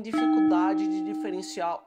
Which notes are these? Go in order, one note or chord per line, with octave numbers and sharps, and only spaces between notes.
D#4 G5